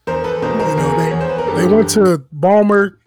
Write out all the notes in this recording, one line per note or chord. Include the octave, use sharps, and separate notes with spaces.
E2 A#4 C5
A4 B4
B2 A#4 C5
A#4 C5
E2 G#4 A#4
E2 C#5
C5
B4
A#4
G2 G4 A4
G2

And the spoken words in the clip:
No. You know they they went to Ballmer.